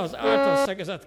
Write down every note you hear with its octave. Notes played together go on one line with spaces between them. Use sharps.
A3 C#4